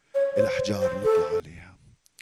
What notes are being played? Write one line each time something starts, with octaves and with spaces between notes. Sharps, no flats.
C#5
C5
C5
A4